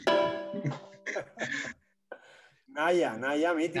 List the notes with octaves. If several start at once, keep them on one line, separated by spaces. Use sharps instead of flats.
G3 E4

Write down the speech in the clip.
Sí, sí. Naya, Naya mítico.